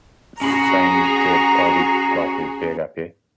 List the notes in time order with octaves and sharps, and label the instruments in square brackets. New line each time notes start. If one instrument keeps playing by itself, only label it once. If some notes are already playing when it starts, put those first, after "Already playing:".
[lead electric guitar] C#4 B5 [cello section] F#4 G#4 [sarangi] A#5